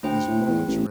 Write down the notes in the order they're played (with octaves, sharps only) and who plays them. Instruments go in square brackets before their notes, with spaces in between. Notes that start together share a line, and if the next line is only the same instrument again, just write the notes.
[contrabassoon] D2 [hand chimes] A3 C5 G5
[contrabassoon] A2
E2
A1